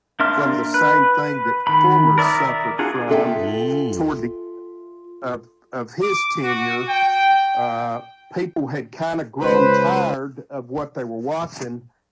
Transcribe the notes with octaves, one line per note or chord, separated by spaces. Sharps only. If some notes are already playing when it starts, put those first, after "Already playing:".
A#3 D4 E5 C6 F6
B4
D#3 B5
A#4 D5 E5 A#5 D#6
D4 F4 F#4 G#4
F4 G#4 A4 E5 F#5 G5
D6
F#4
G5
C#2 B4 C5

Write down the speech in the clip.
from the same thing that Fulmer suffered from mm. toward the end of of his tenure. Uh, people had kind of grown tired of what they were watching,